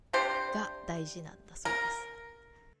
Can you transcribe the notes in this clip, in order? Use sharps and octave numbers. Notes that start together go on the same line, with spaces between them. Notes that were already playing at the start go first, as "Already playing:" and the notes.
C3 G3 D4 C5
A#4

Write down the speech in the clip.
が大事なんだそうです。